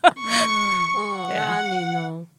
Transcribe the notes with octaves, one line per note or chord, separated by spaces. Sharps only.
C#6
F#5